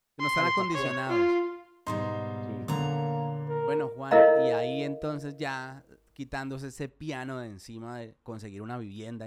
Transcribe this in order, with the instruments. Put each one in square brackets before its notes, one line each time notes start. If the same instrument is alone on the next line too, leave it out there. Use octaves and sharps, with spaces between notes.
[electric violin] C6
C#5
F4
[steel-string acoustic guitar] G#2 B2 G3 [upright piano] D#4 C6
[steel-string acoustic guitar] A#2 C#5 A#5 [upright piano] D3 [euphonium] A#3
[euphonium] A#4
[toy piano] E4 A4 A#4 D#5 F5 A#5